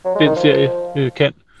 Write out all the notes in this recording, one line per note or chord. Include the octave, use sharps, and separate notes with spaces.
F#3
G#3
D#3
F3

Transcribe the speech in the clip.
den serie øh, kan.